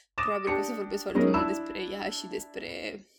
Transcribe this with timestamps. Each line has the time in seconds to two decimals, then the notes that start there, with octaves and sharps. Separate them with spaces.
0.18 D6 D#6 A6 A#6 E7
0.47 D4 G4 C#7
1.15 F#3 G#3 C#4 D#4 A#4
1.34 D4 E4 B5 E6 E7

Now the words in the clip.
probabil că o să vorbesc foarte mult despre ea și despre